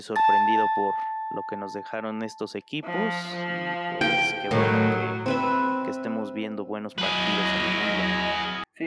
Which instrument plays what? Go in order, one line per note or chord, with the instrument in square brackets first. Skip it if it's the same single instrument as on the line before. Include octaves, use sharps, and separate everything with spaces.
[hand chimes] A5 A6
[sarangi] F3
F3
[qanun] G5
[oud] A2 D#3 [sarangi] F#3
[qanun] C4 B4 E5
[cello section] F#3 E4 D#5 [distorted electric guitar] G#4 B4